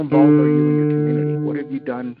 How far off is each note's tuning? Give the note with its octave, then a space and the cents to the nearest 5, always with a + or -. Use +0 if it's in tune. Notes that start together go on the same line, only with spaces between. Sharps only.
D3 +30